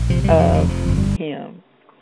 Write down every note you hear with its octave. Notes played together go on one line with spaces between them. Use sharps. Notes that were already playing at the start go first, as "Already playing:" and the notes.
Already playing: A#1
C3 F3
G3
F2
F3
F1
D#3
F2 F3
G1
G3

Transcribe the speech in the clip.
of Him.